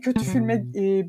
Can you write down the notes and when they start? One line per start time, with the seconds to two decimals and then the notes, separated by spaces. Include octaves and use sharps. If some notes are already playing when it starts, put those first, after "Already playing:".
0.16 A3
0.21 C3
0.27 F#3
0.33 B2